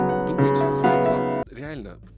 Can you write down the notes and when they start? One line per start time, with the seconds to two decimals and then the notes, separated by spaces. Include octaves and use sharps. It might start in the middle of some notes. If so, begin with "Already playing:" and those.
Already playing: C#3 F#3 B3
0.09 F#5
0.38 C#3
0.60 E5
0.84 F#3 B3 F5
1.06 E5